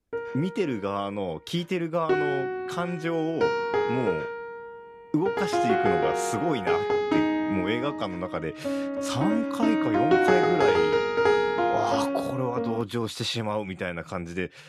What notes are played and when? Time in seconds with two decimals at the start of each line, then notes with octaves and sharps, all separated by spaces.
0.13 A#4
2.09 F#4
3.41 A#4
3.74 G#4
4.06 A#4
5.26 A#4
5.37 G#4
5.53 F4
5.69 F#4
5.86 G#4
6.02 A#4
6.67 G#4
6.90 G#4
7.11 D#4
8.64 C#4
8.97 C#4
9.21 D#4
9.30 C#4
9.63 D#4
9.94 F4
10.11 F#4
10.28 G#4
10.43 G#4
10.60 G#4
10.67 A#4
10.75 G#4
10.93 A#4
11.17 A#4
11.25 G#4
11.58 F4
11.91 C#4
12.56 A#3